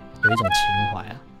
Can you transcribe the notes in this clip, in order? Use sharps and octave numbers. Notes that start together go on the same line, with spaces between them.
F#6
F5
C6
E5
G#5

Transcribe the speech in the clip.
有一种情怀啊，